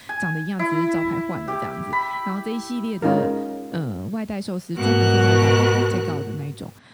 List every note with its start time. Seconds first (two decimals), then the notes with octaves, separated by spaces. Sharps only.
0.09 G#5
0.59 E4
1.48 G4
1.93 B5
3.02 G#3 C#4 D#4 F4 A#4
4.76 G#2 B2 F#4 A#4 F#6